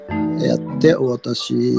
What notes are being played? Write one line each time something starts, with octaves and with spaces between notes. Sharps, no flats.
F#2 E3 A3 D#4
C#3 G#3 B3